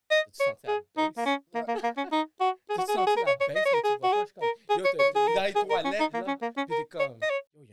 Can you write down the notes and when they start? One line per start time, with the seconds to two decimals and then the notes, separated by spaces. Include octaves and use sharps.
0.11 D#5
0.40 C#5
0.68 G#4
0.97 D#4
1.17 A#3
1.25 C#4
1.55 A#3
1.68 A#3
1.83 A#3
1.97 C#4
2.12 D#4
2.40 F#4
2.70 G#4
2.78 F#4
2.88 G#4
2.97 F#4
3.07 G#4
3.16 A#4
3.27 C#5
3.41 C#5
3.56 D#5
3.65 C#5
3.74 A#4
3.84 G#4
4.03 F#4
4.12 G#4
4.42 A#4
4.70 G#4
4.85 C#5
4.99 C#5
5.15 G#4
5.27 A#4
5.56 G#4
5.70 A#4
5.85 C#4
6.00 D#4
6.14 A#3
6.27 C#4
6.42 A#3
6.57 C#4
6.71 A#4
6.99 C#5
7.22 D#5
7.30 C#5